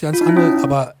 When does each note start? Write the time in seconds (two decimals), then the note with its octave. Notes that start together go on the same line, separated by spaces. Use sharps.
0.13 F4
0.21 D#4
0.29 E4
0.37 C#4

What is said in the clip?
ganz andere, aber